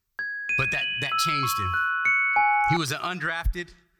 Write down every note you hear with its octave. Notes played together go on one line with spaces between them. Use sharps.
G#6
D#7
F#7
E6
C#6
F#6
C#7
G#5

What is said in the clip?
but that, that changed him. He was an undrafted,